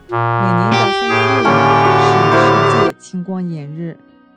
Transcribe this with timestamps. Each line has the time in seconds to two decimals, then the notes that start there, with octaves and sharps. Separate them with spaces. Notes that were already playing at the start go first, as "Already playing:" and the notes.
0.11 A#2
0.73 G4
1.09 A2 G#4
1.45 A2 D3 A#3 C#4 A5
1.85 F#4
2.31 A#3 E4 C5